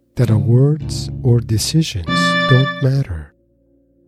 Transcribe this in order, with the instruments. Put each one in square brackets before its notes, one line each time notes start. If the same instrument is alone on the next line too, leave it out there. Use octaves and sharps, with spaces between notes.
[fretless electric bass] C#3 E3 G#3
G#1 C#2 A2
[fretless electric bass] B2 F3 C4 [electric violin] D5 A6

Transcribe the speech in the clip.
that our words or decisions don't matter.